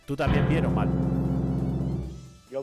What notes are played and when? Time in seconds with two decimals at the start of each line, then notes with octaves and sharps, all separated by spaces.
0.26 C2 D3 F3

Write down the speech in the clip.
¿tú también bien o mal? Yo